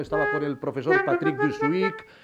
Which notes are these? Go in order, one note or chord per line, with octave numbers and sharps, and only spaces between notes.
G#4
F#4
G4
F4
G4
G#4
A4
A4